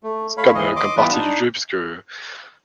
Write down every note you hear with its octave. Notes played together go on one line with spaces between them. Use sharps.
A3
A3 C#5 F5 B5
D#2 E3 D#5
D#5 C6 D6
E3 G3 B3 F4 B4
D4 D#4